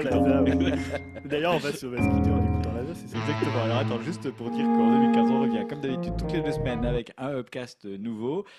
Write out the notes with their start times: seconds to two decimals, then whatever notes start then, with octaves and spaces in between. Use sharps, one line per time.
0.10 F2 C#3 G#4 D5 F5
0.78 C7
1.97 E1 G#2 C#4 D7
3.14 A2
4.45 A#3 G#4
5.88 F3
6.07 A1
6.24 D#3
6.44 D#3
6.57 E1
6.69 B3
6.82 G1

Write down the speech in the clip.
Laza. ouais. D'ailleurs, on va, se, quitter en écoutant Laza, c'est ça? Exactement. Alors attends, juste pour dire qu'en 2015, on revient comme d'habitude toutes les deux semaines avec un upcast nouveau.